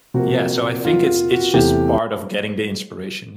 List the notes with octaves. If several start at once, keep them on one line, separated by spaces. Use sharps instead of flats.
C3 F3 A#3 F#4
F4
F4
F#4
E2 C3 E3 A3 G4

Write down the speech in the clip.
Yeah, so I think it's it's just part of getting the inspiration.